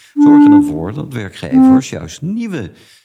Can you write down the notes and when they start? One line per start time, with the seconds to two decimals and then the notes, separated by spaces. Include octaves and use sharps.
0.17 D4
1.52 C4